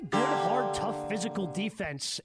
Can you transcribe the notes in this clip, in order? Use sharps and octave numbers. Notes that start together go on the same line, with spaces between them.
D3 A#3 G4